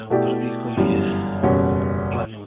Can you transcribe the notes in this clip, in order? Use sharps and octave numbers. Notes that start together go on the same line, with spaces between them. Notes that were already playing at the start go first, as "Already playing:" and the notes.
B2 A3 E4 G4 D5
G1 F#2 E3 G3
F#1 E2 B2 G3 C#4